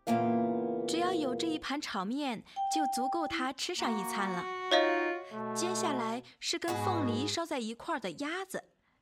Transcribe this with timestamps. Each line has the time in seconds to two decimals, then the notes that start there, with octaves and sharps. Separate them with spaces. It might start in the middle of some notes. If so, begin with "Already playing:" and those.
0.07 E2 A#2 C#3 A#3 B3 F5
2.56 G5
3.30 E4
3.78 A#3 F#4
4.72 D#4 F4 C#5 D#5 F5
5.32 B2 A3
6.68 G#2 B2 F#4 G#4 B4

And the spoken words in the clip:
只要有这一盘炒面，就足够他吃上一餐了。接下来是跟凤梨烧在一块儿的鸭子，